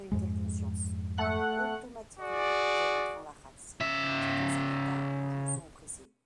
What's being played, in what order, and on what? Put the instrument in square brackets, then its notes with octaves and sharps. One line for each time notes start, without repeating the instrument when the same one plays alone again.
[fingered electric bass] F2 G#2 G#3
[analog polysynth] A3 F#5 F#6
[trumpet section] F#4 G#4 D5
[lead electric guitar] C#3 E5